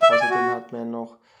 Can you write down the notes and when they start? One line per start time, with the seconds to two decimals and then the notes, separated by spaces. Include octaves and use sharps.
0.02 E5
0.12 D5
0.21 G#5
0.30 F#4